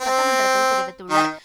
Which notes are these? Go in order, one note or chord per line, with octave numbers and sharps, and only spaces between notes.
C4
D#3 D#4